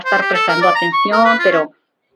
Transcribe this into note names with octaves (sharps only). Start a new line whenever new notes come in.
C5
G4
A4
A#4
D5
A#5
C#6
A#4
B4
F4
C#4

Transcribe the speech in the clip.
estar prestando atención, pero